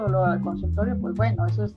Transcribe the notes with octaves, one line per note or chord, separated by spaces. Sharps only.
C3
G3
D4
E2
G3
A#3
A2
A2